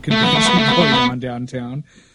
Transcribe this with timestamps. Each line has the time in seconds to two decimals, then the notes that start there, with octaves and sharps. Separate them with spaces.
0.11 A3
0.23 B3
0.35 A3
0.45 B3
0.58 A3
0.68 B3
0.81 A3
0.92 B3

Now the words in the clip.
convention going on downtown.